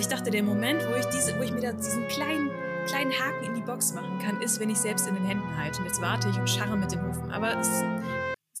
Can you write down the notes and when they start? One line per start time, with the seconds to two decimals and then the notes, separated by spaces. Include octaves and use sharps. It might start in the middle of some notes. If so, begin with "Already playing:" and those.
Already playing: A2 F#3 B3 D#5
0.43 A#2 G3 B3 D5
1.12 F#2 C#3 F3 A3
1.81 G#2 F3 G#3 C#5
2.50 D3 F3 G#3 C#4 C5
3.19 C3 E3 A3 C#4
3.88 D3 F#3 A3 C4 B4
4.57 C#3 F#3 B3 B4
5.26 E2 B2 G#3
5.96 A#2 G3 B3
6.64 E2 B2 G3 B3
7.33 A2 F3 A3 C4 A#4
8.02 F2 C3 E3 C5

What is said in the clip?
ich dachte, der Moment, wo ich diese, wo ich mir da diesen kleinen kleinen Haken in die Box machen kann, ist, wenn ich selbst in den Händen halte. Und jetzt warte ich und scharre mit den Hufen. Aber es, es